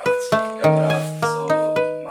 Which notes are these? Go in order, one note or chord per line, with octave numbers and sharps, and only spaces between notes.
B4
A3
D#3
G#5
A#3
D#4
B4